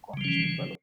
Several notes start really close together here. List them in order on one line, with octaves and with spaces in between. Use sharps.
C#3 G3 F3 C#4 E3